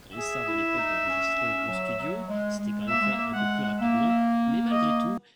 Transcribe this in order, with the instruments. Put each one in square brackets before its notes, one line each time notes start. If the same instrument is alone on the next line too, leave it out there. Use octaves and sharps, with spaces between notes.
[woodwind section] G#4 [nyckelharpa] E5
[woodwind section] E4
D#4
C#4
C#4
F#3
F#3
G#3
G#3
[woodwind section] A#3 [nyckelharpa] E5
[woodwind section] G#3
A#3
[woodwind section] G#3 [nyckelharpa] F#5
[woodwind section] A#3 [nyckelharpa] E5
[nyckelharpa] D#5